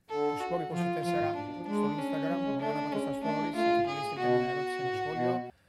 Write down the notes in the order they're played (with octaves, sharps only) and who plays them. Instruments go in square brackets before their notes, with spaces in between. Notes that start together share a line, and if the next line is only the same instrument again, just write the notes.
[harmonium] D3 [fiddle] A4
[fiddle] F#4
[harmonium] F3 [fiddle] F4
[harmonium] F3 [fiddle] F4
[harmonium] G#2
A2
[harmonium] G#2 [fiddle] D4
[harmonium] B2
F3
[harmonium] G#3 [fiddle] D4
[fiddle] C#4
[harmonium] F#3
G#3
[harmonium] A3 [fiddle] D4
[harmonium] G#3 [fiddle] C#4
[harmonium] A3 [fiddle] D4
[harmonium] G#3
[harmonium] A3 [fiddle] F4
[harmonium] G#3
A2
[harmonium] G#2 [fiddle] G#4
[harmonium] A2
[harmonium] B2 [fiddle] F#4
[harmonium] B2
A2
B2